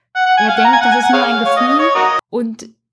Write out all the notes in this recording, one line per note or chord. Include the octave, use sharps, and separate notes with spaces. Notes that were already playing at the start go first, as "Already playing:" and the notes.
F#5
F#5
G#5
F5
F#5
A#5
G#5
F#5
G#5
F#5
G#4 C#5 F5
C#5
D#5
D#5
C#5
F#4 A#4 D#5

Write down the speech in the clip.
Er denkt, das ist nur ein Gefühl und